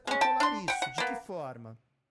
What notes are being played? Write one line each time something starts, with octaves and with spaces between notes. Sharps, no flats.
G#3 C#4
G5 A5
D4 C6
F#5 G5
F#5
A#3 B3